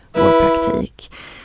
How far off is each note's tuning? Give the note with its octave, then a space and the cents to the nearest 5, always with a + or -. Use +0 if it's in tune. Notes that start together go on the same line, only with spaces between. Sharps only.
E4 +0 B4 -20